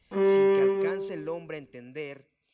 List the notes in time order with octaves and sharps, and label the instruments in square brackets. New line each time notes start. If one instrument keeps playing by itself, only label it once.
[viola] G3